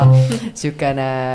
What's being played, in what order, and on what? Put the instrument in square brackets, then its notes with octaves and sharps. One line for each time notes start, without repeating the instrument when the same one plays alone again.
[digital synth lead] C3